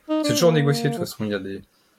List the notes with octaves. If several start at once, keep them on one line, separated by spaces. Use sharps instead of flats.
D#4
D4
A#3
F3